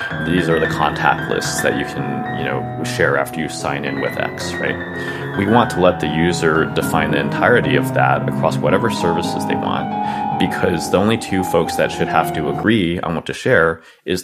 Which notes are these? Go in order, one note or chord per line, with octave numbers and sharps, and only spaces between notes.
G6
D#2 G#6
E3 A6
A#6
E3 A6
A6
E3
G#6
D2 G6
G#6
D2 G#6
A6
E3
D2
B2 A#6
B2
B2
B2
E3
C#3
F#2 B6
A#6
B6
F#2
F2 A#6
A#6
F2 A6
A6
C#3 A#6
A6
C#3 G#6
G6
E2 F#6
E2
E2
C#3
D#3 F6
G#2
D#3
D#3
C3
C3
C#2
C3
G#2 B5
A#5
D#3 G#5
A5
G#2 G5
G#5
G#2 G5
G5
D3 F#5
G#5
D2 A5
G#5
G5
D2 G5
D3
E2
E2
G5
E2 G#5
E2 G5
F3 F#5
F5
D#2 F#5
F#5
D3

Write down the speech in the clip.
These are the contact lists that you can, you know, share after you sign in with X, right? We want to let the user define the entirety of that across whatever services they want because the only two folks that should have to agree on what to share is